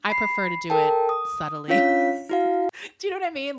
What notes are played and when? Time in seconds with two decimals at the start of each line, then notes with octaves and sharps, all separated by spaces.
0.10 B5 C7
0.70 A4 A#4 G5 A5
1.09 D#6
1.68 C#4 D4 F4 C#5 F5 B6
2.29 E4 F#4 F5